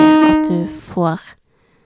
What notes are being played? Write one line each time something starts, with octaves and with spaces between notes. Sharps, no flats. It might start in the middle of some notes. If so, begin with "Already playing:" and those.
Already playing: D#4